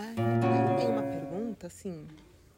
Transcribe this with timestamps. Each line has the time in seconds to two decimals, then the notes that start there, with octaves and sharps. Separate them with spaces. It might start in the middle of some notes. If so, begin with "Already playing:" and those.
0.17 A#2
0.41 C#3 F#4
0.67 C#3